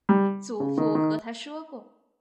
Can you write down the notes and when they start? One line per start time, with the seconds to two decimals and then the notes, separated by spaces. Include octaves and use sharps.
0.09 G3
0.60 C#3
0.78 D#3
0.95 D#3